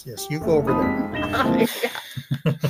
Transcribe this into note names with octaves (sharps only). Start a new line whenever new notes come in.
G4
F#1 A3
D#2 F3 C4 D#4 B5 D#6
F2 G#3 G4 B6
E1 G2 D#4 A#6 E7 G7
C3 E3 F3 G#3 A#3 C4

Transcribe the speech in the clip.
Yes, yes, you go over there now.